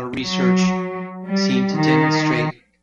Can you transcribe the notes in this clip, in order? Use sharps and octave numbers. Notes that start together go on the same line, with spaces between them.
F#3
G3
D#3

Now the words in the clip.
of research seemed to demonstrate